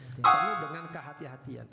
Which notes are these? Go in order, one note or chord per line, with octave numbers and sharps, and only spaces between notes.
F5 F#5 G#5 C#6 D#6 E6